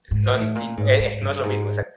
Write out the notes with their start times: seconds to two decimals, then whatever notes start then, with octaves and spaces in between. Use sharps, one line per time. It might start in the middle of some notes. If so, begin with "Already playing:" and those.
0.11 G#2
0.33 A2
0.55 A#2
0.77 G#2
0.99 G#2
1.21 G2
1.43 G#2